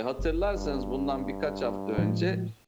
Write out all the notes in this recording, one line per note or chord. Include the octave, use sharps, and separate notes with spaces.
F#1
G2
A2 F3 G#3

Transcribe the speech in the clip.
hatırlarsanız bundan birkaç hafta önce